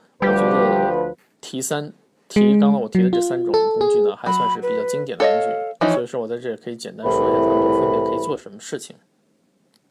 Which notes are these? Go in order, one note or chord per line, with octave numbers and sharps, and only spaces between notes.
D2 F3 G3 G4 B4
G#3
F#3
F4
A4
G#4
F#3 B5
B4
A4 C#5 D#5 F5
E3 F3 D#4 C#5
C2 A2 E3 B5